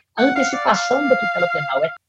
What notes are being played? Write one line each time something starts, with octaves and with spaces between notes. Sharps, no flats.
F#5
F5
D5
F5